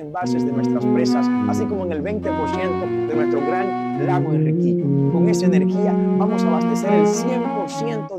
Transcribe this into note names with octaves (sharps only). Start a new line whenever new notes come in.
B2 A#3
B2 A#3
B2 G#3
B3
G#2
F#2
F2
D#4
F#2 F#4
A#2 F4
B2 F4
F#4
C#3 F4
D#3
F3
C#3 A#3
F3
F#3
G#3
F#3 A#3
F3
F3 G#3
F3 A#3
C#4
D#3 C#4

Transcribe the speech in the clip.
embalses de nuestras presas, así como en el 20% de nuestro gran lago Enriquillo. Con esa energía vamos a abastecer el 100%